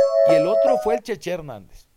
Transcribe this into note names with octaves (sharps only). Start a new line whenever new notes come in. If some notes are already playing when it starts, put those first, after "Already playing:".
Already playing: C#5 E5
C#5 E5
D#5 F#5